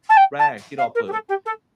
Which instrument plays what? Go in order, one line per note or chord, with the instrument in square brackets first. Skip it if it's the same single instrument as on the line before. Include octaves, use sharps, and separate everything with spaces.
[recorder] A5
G5
A5
F5
A#4
G4
A4
G4
A4